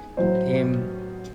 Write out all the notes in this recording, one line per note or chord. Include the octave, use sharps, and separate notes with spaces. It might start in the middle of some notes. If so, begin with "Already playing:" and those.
A2 F#3 C5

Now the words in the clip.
Eh,